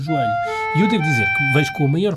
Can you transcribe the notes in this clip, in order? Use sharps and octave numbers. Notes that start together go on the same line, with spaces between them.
F5
A4
G5